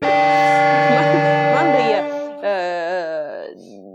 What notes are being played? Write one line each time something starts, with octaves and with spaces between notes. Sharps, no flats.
D4 A#4 G5